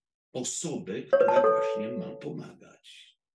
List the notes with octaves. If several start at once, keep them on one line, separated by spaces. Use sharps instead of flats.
C#5
B4
A5
C#5
A4